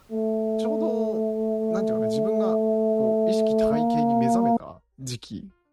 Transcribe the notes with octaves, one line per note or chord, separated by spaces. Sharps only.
A3
A#3